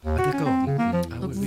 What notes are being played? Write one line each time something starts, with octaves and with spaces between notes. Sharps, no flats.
D#2
F#4
C#4
C4
C#3
A#3
F3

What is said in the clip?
ah d'accord. Donc, on- Ah Donc oui, vous oui.